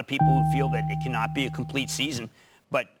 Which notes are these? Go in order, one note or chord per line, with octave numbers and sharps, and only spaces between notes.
D2 D#3 G5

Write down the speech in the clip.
of people who feel that it cannot be a complete season, but